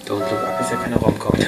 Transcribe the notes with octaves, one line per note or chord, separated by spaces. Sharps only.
F#3 E5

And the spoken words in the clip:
Don't Look Up ist ja keine Romcom.